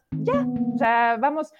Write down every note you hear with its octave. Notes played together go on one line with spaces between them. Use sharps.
D#3 C4
D#3
B3
A#3
A#3
G3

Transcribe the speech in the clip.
ya. O sea, vamos.